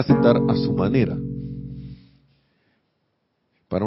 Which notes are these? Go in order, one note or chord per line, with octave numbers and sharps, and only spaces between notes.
B1 C#3 A#3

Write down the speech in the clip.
aceptar a su manera. Para